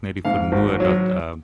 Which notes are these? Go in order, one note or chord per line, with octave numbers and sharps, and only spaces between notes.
G#2 F5
G#1
F#3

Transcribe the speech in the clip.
net die vermoë dat ehm